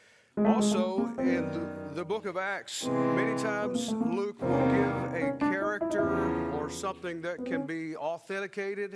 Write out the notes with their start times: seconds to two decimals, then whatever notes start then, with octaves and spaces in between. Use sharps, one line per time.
0.37 G#3
0.45 A3
0.59 G#3
0.71 A3
0.98 A#3
1.18 C4
1.24 F#2 D#3 G3 B3
2.83 C3 E3 G#3 B3 C4
3.62 B3
3.75 A#3
3.88 A3
4.01 A#3
4.41 E2 C3 D#3 G3 A#3 C4
4.51 C#4
4.60 C4
5.21 C#4
5.41 D4
5.61 D#4
5.81 E4
5.90 D#4
5.98 E2 C#3 F3 E4
7.38 B3
7.46 C4
7.52 C#4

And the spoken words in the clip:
Also, in the book of Acts, many times Luke will give a character or something that can be authenticated.